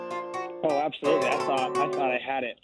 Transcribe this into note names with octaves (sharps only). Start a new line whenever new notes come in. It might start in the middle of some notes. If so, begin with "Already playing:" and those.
Already playing: F3 A#3 D4
F4
F#4
G4
D3 F#3 A3 C4 G#4
A4
A#4
A4
G4
F#4
G4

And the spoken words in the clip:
Oh, absolutely. I thought I thought I had it.